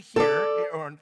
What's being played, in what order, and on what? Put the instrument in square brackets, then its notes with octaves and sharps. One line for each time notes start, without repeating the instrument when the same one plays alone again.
[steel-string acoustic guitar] A4 D5